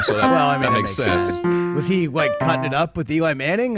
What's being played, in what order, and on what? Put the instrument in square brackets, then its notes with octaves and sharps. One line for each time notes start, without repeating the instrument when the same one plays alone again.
[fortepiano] C4
C#6
F4
F3
D5
C3